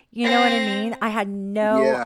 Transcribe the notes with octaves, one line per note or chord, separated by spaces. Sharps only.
C4 A#6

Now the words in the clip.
You know what I mean? I had no Yeah.